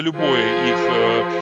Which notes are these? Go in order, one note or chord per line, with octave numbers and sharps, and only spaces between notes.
F3 G#4